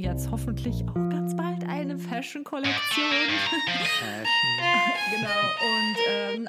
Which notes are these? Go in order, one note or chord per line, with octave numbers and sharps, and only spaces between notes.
C2
A#1
F3
G#2
D5
A3
A#3
G2
A#5
F3
D#5
A#5
F4
G#5
D#5
A#5
A#4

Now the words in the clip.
jetzt hoffentlich auch ganz bald eine Fashion-Kollektion. Fashion. genau, und äh, einen